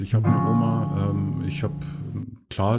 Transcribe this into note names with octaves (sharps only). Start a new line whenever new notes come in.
D3 F3 G#3 C#4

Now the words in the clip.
ich habe eine Oma, ähm, ich habe klar,